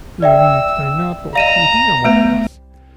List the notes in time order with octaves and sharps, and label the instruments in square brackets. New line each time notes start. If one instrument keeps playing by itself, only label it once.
[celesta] D5 E5 G5 [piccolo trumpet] E6
[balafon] D5 D#5 [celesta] F5 D#7 E7 [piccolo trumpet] A#5
[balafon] A3 B3 B4